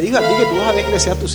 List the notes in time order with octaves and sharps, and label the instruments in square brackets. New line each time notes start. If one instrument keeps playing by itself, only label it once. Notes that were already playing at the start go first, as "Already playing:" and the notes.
[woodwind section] A3 [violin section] F5 B5
[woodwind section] A2 C3 [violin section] A#4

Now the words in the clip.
dijo a ti que tú vas a ver crecer a tus